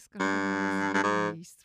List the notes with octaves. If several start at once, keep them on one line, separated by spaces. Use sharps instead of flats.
G2
G2
G#2